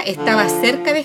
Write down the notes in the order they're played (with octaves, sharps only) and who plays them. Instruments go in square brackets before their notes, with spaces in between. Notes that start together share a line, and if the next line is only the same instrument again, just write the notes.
[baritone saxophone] D3 [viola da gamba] F3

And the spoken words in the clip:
estaba cerca de